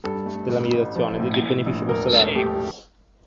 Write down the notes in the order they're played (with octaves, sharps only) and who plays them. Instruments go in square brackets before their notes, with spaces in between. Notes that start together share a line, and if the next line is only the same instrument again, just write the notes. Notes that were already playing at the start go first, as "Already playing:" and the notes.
[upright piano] G2 A4
A3
A1
A1
F3
A2
A2
A#1
E1 A#4
A3
A3 G4